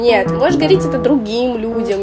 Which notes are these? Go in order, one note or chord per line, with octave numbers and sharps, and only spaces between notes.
B3
E3
C#3
D#3
E3
A#3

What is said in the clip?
нет. Можешь говорить это другим людям,